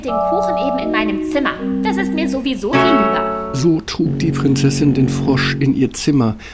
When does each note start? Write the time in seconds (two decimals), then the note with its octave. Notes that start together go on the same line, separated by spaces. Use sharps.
0.07 F#3 D5 E5 G#5 D6 E6
0.80 D#4 F#4 D#5
1.58 G3 C4 A#4
2.73 F#3 A3 C#4
4.05 F#1 C#3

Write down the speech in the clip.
den Kuchen eben in meinem Zimmer. Das ist mir sowieso viel lieber. So trug die Prinzessin den Frosch in ihr Zimmer,